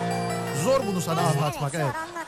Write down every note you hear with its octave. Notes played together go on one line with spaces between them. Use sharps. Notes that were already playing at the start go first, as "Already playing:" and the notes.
Already playing: A#1 A#2 F3
G5
E5
A#4
G4
C#3 E3 G#4